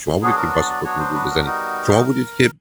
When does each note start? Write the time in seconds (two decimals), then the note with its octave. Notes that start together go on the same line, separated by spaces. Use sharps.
0.22 F#3 B3 D4 F#4 G#4
0.37 A#4
0.54 D5
0.69 D5
0.84 F#3 B3 D4 F#4 C#5
0.99 C5
1.15 B4
1.30 A#4
1.45 G3 B3 D#4 F#4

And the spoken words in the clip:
شما بودید که می‌خواستید خودتون رو گول بزنید. شما بودید که